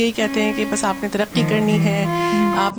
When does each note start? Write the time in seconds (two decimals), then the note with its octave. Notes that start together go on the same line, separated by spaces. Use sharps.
0.17 C#4
1.32 D#3 F3
1.65 E3 G3
2.05 F4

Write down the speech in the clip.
یہی کہتے ہیں کہ بس آپ نے ترقی کرنی ہے آپ